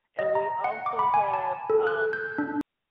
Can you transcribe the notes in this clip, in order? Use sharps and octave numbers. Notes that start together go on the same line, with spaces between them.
D#5
A#5
F#5
D6
B5
G#5
A5
A4
F#6
G6
D4